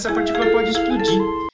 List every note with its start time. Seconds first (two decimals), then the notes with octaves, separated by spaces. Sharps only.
0.09 E4 G#4 G#5
0.17 F5
0.26 E5
0.34 G#4 F5
0.42 F4 A4
0.75 E4 G#4 F5
0.90 G#5
0.97 A4 A5
1.08 E4 G#4
1.20 C6